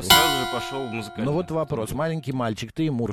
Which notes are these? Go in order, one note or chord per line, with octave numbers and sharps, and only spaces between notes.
F4 F#5 B5 C6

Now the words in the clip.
И сразу же пошел в музыкальный. Ну вот вопрос, студию. маленький мальчик, ты Тимур,